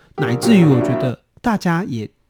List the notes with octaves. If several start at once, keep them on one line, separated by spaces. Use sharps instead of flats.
G4
A#1 A#4
A#2 F#3 G4
A#1 F#4
D4
A#2 F#3 E4
E4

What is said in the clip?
乃至于我觉得大家也